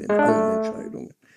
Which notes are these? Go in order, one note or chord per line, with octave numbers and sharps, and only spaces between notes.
G#3
D4
A3